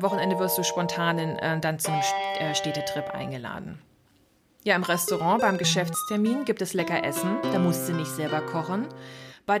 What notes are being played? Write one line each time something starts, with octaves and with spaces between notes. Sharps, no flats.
A#4 D5 E5 G#5 A#5
D5 G5
C6
G#4
C5
E3
D#6
G#3
E4
E4 B4 C#5 E5
C3 C4 B5
C5
F#4 A#4 F#5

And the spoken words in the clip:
Wochenende wirst du spontan in, äh, dann zu einem äh, Städtetrip eingeladen. Ja, im Restaurant beim Geschäftstermin gibt es lecker Essen. Da musst du nicht selber kochen. Bei